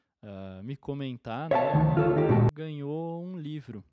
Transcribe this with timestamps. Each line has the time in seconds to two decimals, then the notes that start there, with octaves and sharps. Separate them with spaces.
1.51 C#5 E5 F5 A5
1.74 D2 D#3
1.97 F4 A4 C#5
2.17 D#4 G4
2.29 A#2 D3 G#3 F#4 G5 A5